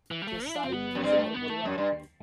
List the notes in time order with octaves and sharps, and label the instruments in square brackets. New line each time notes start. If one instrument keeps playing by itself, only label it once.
[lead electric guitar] E3
G3
A3
E4
D4
C4
B3
[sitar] F#2
[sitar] G2 [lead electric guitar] C4
[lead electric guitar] A3
B3
A3
[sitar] F#2
G2